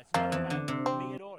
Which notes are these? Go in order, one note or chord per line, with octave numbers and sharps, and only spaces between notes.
F2 F3 A#3
E2 E3
D3
C3
C4